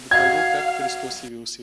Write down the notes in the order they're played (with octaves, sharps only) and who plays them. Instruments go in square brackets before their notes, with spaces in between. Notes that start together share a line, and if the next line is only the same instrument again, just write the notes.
[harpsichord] F#3 D#5 [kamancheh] F5 [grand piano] G#6